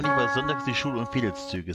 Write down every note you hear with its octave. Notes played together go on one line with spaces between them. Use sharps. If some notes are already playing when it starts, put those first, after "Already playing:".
C#4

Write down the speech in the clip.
ich. nicht, weil sonntags die Schul- und Fädelszüge